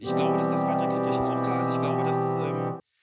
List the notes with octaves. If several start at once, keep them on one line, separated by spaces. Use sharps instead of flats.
B2 E3 G3 B3 C4 G4